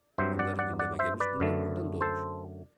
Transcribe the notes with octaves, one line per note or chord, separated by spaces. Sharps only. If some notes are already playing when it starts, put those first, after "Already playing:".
G2 F#3 C4 C5 E5
D5 F#5
D5 F#5
D5 F#5
C5 E5
B4 D5
F#2 D3 A3
A4 C5